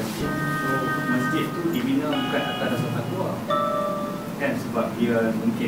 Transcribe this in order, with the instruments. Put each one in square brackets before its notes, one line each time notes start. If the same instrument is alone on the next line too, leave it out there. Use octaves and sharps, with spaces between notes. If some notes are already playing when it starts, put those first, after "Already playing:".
[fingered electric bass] D3 [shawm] D#4
[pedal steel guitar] G#4 F#5
[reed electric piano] A#2 D3 E3
[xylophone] D5 D#5 D6 E6